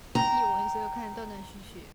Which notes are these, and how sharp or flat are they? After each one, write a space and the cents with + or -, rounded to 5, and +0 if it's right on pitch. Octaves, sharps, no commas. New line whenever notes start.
G5 -25 A#5 -5